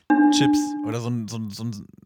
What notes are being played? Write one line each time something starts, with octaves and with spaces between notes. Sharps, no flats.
D4